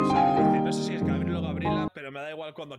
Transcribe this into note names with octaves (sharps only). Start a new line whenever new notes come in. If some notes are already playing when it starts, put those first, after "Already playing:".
Already playing: D3 G3 C4 D#4 C6 D#6
G5
F5 G#5
D#3 G3 A#3 D#4 G5
F2 D#3 G#3 C4 D#4
D#3 G#3 D#4 G#5 C6